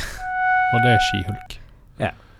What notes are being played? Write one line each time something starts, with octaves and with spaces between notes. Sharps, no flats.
F#5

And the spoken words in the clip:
Og det er Skihulk.